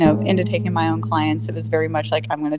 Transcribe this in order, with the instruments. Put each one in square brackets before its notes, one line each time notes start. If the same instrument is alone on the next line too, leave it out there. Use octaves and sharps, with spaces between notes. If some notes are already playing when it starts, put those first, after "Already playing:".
[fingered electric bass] A2 G#3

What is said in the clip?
know, into taking my own clients, it was very much like, I'm going to